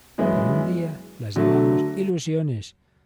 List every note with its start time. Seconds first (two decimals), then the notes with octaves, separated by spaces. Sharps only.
0.18 F#2 E3 G#3 B3 E4
1.36 D3 F#3 A3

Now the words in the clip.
pero un día las llamamos ilusiones.